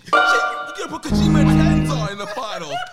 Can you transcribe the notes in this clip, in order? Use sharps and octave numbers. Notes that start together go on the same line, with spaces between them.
D5 F5 F#5
D1 D#3 G#3